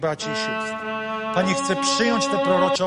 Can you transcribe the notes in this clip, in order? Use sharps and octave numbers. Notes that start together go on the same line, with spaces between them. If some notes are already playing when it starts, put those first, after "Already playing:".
A3
A3
C#4
C#4
C#4